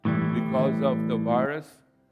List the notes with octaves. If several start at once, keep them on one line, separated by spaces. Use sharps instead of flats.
A2 E3 G3